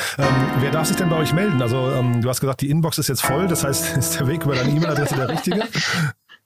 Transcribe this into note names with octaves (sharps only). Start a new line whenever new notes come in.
E1 D2 C4 D#4 F4 F#4
F1 C#3 E3 E4 E6 C#7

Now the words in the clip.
Ähm, wer darf sich denn bei euch melden? Also ähm, du hast gesagt, die Inbox ist jetzt voll, das heißt, ist der Weg über deine E-Mail-Adresse der richtige?